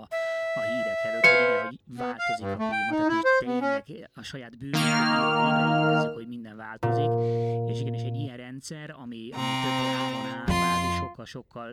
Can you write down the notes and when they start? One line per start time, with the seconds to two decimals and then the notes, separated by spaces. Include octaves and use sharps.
0.12 E5
1.24 B4 C5 F5 G#5 C#7
1.98 B3
2.19 F5
2.40 G2
2.59 A3
2.72 G5
2.91 D#4
3.08 E4
3.25 C5
3.46 B3
3.61 C#4
4.73 D#3 A#3 F6
6.83 A#2
9.35 C3 C4 A#5
10.48 F2 F4 C6